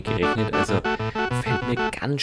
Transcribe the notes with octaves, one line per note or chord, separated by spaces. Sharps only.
A2
A3 D4 F#4
A2
A3 D4 F#4
A2
A3 F#4
A2
A3 F#4
B2
A3 F#4
B2
A3 F#4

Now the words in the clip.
gerechnet. Also fällt mir ganz